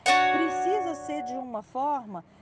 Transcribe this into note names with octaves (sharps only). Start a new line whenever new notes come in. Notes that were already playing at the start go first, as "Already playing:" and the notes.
D4 F#4 C#5 F#5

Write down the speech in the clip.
Precisa ser de uma forma